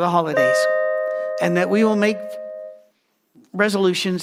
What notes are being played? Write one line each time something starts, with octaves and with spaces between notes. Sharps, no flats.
C5 D#5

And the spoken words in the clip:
the holidays and that we will make resolutions